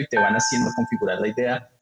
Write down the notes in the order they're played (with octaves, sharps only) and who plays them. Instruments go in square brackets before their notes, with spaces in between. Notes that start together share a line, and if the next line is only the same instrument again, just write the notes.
[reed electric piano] A5 G6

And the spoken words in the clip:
y te van haciendo configurar la idea